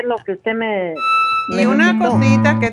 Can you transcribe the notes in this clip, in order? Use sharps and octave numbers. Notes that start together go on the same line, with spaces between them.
E6
A3
A2